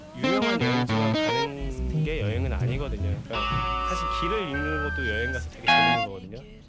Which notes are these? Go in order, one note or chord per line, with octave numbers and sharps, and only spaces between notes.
C4
A#3
B2
A2
D#4
A#4
G1
B1
D#3
E1
G#2
F2
C#2
B2
F1
A1
F2
A1 F#3 D6
D#2 G6
E2 F5 G#5 C#6